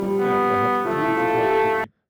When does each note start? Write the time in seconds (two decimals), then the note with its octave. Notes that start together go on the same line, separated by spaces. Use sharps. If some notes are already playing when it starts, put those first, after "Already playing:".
Already playing: F3 G3
0.19 B3
0.85 F3 A3
1.01 E4
1.17 F4
1.34 G4
1.50 A4